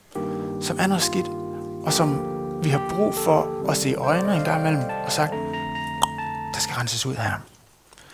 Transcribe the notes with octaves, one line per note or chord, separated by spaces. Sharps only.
G2 D#3 A#3 G4
F4
D2 D3 F3 A#3 G4
G4
A4
C2 C3 D#3 G3
C5
D5
D#5
F5
G5
A5
F2 D3 A3 A#5
A#5
A#5
A5